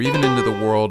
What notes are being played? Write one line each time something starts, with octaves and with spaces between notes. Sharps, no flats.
B4
C5
G4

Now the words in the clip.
even into the world